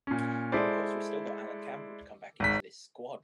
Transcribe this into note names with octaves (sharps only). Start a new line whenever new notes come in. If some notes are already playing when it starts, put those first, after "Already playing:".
A#2 C#4
G#3 E4 A4 C5 D5
G#1 G#2 B6